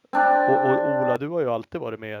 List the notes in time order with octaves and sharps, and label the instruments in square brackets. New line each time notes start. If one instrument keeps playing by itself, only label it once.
[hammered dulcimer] C4 D4 D5